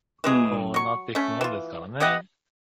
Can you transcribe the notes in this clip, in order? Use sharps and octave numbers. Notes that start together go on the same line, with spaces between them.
E3 G#3 G#4
F#3 C#6
A3 C#4
E3 F4
B3 G4 D#5 F#5